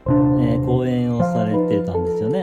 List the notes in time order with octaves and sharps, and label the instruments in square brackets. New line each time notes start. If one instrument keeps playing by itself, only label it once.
[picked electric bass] D#1 C3 D4 [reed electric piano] C5
[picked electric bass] F3 [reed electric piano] C5 F5
[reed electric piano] D#4 B4
A4